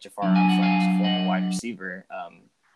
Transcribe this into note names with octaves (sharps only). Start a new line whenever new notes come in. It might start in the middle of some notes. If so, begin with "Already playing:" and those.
D3 F#3 D4
G#5
F#5
F5 G#5
D#5 F#5